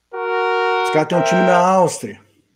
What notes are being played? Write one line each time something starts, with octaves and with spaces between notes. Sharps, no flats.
F#4 A#4
A#4 C5 E5 G5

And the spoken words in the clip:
Os caras têm um time na Áustria.